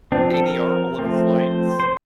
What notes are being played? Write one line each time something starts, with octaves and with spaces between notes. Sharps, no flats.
F3 C4 D4
A4
A#4
F3 A3 C4
C5
C5